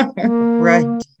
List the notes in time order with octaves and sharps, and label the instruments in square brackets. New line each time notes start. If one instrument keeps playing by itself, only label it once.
[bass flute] A#3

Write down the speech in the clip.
right.